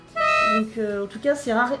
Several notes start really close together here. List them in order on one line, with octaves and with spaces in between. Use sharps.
E5 D#5 D#6 E6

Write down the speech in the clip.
Donc euh, en tout cas, c'est rare.